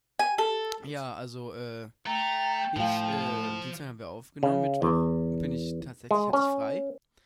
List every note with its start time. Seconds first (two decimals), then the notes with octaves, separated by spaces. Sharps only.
0.19 G#5
0.38 A4
2.06 A3 G5 A#5
2.76 A2 F3 F5 A5
4.43 C#3
4.82 E2
6.11 G#3
6.33 C#4